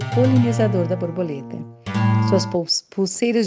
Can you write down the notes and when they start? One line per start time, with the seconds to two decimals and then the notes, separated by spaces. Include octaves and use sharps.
0.01 C3
0.12 A#2
0.24 A2
0.36 A#2
1.86 G2
1.94 A2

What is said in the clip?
polinizador da borboleta. Suas pulseiras